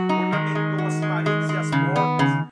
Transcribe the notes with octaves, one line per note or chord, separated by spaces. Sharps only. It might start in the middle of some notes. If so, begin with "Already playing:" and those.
Already playing: F#3 F#4
D#4
D#3 G#3
G#3
F#4
G#3
G#3
G#3
C#3
B3
C#3